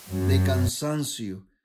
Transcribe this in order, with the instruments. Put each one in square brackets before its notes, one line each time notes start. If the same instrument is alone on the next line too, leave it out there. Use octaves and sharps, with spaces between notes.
[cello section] F#2